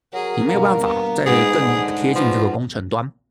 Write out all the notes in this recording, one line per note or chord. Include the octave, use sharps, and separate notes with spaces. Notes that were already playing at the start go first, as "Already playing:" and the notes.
F#3 G#4 A#4
G2 B2 A#3
A#3 B3
G#2 B3 G#4
D3
F3 B3